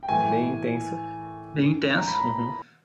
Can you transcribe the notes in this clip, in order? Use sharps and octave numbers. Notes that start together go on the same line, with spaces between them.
G5
A2 E3 A3 G#5
A#5
B5
A#5